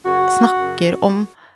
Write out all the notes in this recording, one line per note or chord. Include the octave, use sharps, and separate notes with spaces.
F#2 C#3 F#4
F#2
C#3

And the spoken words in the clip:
snakker om